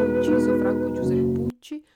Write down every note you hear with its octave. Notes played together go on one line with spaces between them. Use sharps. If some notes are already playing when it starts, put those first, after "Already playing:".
Already playing: E2 B2 G#3 D#4 B4
E2 B2 G#3 D#4
F#1 F#2 C#3 F#3